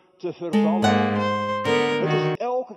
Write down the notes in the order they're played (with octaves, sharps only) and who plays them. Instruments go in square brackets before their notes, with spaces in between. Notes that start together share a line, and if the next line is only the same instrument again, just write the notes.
[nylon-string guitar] G#3 A4
[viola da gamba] G#2 A#3 [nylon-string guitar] G#4 F#5
[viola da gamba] C5
[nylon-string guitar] D3 [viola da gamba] B3 A#4
[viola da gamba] D#3 F#4